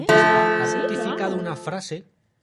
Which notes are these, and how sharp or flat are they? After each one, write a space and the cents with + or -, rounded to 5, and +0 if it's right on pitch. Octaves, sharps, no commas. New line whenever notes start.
F3 +0 A3 -20